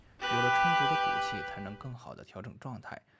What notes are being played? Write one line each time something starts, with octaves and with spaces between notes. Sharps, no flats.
G4 B4